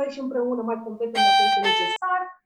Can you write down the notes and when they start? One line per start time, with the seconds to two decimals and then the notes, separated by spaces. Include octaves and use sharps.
1.15 G5
1.64 A4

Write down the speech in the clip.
și împreună mai completăm dacă este necesar